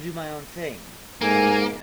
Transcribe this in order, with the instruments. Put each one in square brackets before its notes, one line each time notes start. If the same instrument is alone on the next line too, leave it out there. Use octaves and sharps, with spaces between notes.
[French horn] G#2 [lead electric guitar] A#3 [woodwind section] A4 A#4 G#5